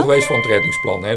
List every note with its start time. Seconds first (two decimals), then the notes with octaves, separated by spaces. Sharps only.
0.15 C6
0.22 D5
0.29 C6